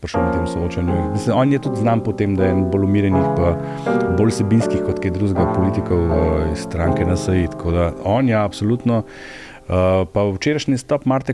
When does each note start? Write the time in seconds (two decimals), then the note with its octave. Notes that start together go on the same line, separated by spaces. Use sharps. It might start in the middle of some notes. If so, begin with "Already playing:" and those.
0.14 F3 A#3 C#4
0.88 D#3 G#3 C4
1.63 B2 G3 C4
2.37 F#3 B3 E4 G4
3.11 C#3 E3 G#3
3.86 B2 G3 A#3
4.60 F#3 A3 D4
5.35 A2 F3 A3 D4 G4
6.09 F3 A3 C#4
6.83 C3 D#3 G#3 C4